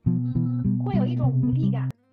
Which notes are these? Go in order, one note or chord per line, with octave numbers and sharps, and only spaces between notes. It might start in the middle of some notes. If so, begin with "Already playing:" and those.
B2 F3
B2 E3
B2 G3
B2 G3
C3 C4
B3
C3
G3